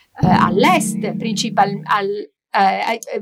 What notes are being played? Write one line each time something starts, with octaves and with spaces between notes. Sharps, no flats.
D#3 F#3 G3 A3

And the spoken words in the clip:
all'est, principal, al, eh,